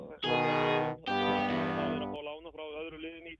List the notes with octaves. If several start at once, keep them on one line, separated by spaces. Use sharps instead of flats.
B2 D#3 G#4
G2 B3 G4
E2